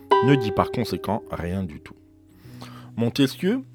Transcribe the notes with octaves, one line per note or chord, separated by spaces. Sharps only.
G4 B5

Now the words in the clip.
ne dit par conséquent rien du tout. Montesquieu